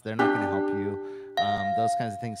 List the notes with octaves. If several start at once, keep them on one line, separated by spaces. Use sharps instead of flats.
D4 G4 F#6
F5